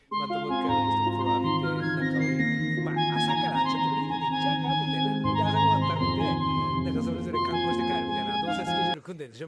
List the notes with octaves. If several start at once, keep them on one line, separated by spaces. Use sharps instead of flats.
G#3 C6
F4 F5
C4 G#5
C6
G#2 A#5
G#3
F4
C6
C4 A#5
D#3 C6
F4 F6
F6
D#3 G#6
C4 A#6
A#6
D#3 C7
A#3 A#6
D#3
F4
D#3 G#5
A#3 G#5
A#5
D#3 G#5
C4 A#5
C6
D#3 A#5
G#4
D#3 G#5
A#5
C4 G#5
D#3
A#5
D#3 G#5
C4
G#3
G#2 C6
A#5
D#3 G#5
A#5
C4
C3 C6
A#5
F2 C6
D#3 G#5
F2 C6
C3
F2
A#3
G#4
F4 C6
F3 G#5
A#3
G#5
G#4
G#3 G#5
G#4 G#5
D#4 F5
F3 G#5